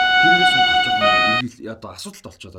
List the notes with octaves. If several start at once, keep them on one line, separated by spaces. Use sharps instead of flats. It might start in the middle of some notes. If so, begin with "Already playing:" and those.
Already playing: F#5
D#5